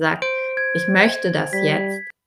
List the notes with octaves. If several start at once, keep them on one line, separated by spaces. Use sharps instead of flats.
C5 D7
G#6
G3 B6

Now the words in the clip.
sagt, ich möchte das jetzt.